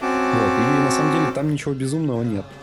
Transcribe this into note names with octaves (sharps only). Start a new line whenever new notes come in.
C4 C#4 F#4 A5 D6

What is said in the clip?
Вот, и на самом деле там ничего безумного нет.